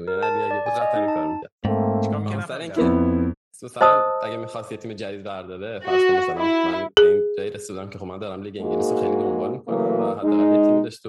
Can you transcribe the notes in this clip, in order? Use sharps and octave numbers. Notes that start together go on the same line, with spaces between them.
A#4
A5
D5
G#5
D#5
D#4
A5
G#2 A3 A#3 C4
F2 B3 E4
C5 D#5 A5 D#6 E6
F#4
E4
G#4
G#2 G#3 A#3 F#4 G#4
E3 F#3 A3 A#3 A#4
G#3 D#4